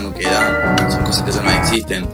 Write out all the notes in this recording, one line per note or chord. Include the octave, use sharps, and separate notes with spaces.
D4 F#4 A4 A#4
D5 F6 B6
F#1 B1 G2 B2 F#3
D#1 E2 E4 C#7